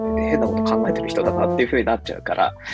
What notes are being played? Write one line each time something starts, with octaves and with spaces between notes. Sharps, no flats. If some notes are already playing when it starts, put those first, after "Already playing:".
Already playing: A3
A3
E3
F3